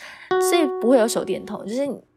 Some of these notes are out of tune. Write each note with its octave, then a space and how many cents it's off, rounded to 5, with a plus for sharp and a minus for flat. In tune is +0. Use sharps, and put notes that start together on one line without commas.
F#4 +5